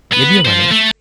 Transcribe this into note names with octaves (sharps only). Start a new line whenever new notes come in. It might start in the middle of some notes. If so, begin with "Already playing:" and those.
B3 B4
F4 C5
A3